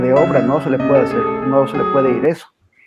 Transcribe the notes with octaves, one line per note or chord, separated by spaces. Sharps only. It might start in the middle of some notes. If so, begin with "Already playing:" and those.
Already playing: F#3
C#3 E5
C#3
C3 D#5
A4
A3 G#4
A4
A3 G#4
F#3 G#4
C3 F#4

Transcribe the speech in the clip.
de obra no se le puede hacer, no se le puede ir eso.